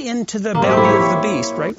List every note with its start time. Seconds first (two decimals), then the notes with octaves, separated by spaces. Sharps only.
0.55 A#3
0.62 C4
0.70 G4
0.77 E4
0.85 C#5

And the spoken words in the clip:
into the belly of the beast, right?